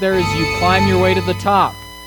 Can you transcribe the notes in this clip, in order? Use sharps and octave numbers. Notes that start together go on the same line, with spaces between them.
G1 D2 A4 A5 D#6 C#7